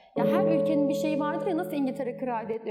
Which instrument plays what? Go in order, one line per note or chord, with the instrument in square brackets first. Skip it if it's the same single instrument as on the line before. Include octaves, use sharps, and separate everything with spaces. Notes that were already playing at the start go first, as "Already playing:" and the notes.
[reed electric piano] E3 G#3 D4 A4 C#5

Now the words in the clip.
Ya her ülkenin bir şeyi vardır ya nasıl İngiltere kraliyetle